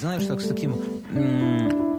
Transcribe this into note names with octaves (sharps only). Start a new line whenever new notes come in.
G3
A3
B3
D4
E4
D4
E4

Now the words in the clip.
Знаешь, так с таким м-